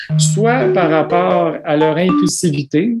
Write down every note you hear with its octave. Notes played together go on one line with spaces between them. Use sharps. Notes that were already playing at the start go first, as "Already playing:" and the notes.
D#3
F#4
D#4
A#4
D5
A5
D4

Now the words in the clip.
soit par rapport à leur impulsivité.